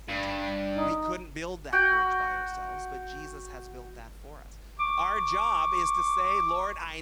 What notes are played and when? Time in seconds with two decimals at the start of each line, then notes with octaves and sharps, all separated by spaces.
0.09 G2
0.75 D#4
1.73 F#4 G5
4.79 C#6 D6